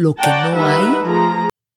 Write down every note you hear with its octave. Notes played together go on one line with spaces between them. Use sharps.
C#5 D5 F#5 G5 A5 A#5
D#3 G3 D#4 B4 E5 F#5
F3 A3 G#4 A#5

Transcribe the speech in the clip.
lo que no hay